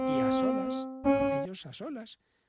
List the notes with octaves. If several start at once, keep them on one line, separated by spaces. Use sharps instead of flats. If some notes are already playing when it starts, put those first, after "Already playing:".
Already playing: C4
C#4